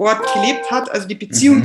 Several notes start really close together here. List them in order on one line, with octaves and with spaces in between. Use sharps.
A#4 C5 G5